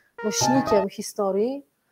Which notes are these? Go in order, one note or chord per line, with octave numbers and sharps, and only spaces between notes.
A#4
C3 D#5 G#5 A5
D#3
D#5 E5 A5